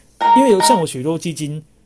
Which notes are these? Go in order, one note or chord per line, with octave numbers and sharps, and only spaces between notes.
G#3 D#4 A#4 A#5
G#3 D#4 A#4 A#5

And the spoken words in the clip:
因为有像我许多基金